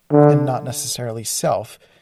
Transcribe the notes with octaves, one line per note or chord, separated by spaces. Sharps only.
D3